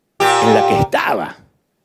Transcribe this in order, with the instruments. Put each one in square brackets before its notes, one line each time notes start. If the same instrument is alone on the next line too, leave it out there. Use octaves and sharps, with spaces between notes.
[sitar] A#2 G4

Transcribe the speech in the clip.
en la que estaba.